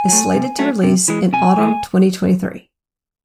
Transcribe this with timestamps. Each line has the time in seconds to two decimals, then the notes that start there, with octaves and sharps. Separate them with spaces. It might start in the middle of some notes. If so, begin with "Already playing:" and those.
Already playing: G#5
0.09 F#3 A3
0.34 C3
0.59 F#3 A3
0.83 C3
1.08 E3 G#3
1.33 C3 G#5
1.58 E3 G#3